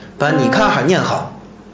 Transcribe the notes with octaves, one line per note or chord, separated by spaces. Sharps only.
C4